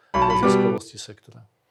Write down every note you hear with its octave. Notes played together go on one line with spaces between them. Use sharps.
B1 B5
A5
B5
B2 G3 B3 D6